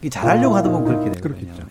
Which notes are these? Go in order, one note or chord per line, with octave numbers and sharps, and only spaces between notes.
A#2 F4
E4
A#2 D#4
D#4